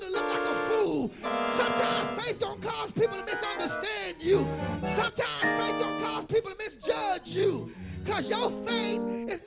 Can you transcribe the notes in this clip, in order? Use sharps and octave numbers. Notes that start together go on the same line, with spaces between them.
D4 F4 A4 A#4 C5 C#5
G#3 A#3 B3 D5 E5 F5
A#3 G5
G#4 A#4 B4 F#5
F4 C5 B5 D6 G6
C4 D#4 G#4 A#4
A#3 D#4 B4 E5
D#3 C#4
G2 F3 C#4 D4 F#6
E3 G3 A4 C#5 F#5 E7
D#3 A#3 G#4 D5 A6 A#6
D#4 C#5
A#2 E3
F#2
G#3 C4
G3 A#3 D4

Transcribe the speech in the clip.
to look like a fool. Sometimes faith don't cause people to misunderstand you. Sometimes faith don't cause people to misjudge you. Because your faith is